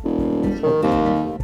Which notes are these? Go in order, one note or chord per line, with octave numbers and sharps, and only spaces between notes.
E1
D#3
D#2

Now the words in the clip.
そうですね。